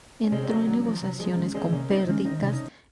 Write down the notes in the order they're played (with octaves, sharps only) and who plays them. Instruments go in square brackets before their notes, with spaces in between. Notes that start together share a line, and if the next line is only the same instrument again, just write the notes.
[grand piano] C#4
[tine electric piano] C3 [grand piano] G#3 C4
[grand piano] C4
F#3 A#3
[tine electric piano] D#3 G#3 C#4 [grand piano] F#3
[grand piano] F3
[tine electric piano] C3 [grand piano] F#3
[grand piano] F3 G#3
[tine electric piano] D#3 G#3 C#4
[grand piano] G#3 C4
[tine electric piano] C3 [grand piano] A#3 C#4
[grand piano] C4 D#4
[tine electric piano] D#3 G#3 C#4
[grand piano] C4 D#4
[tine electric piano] C3 [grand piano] C#4
[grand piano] D#4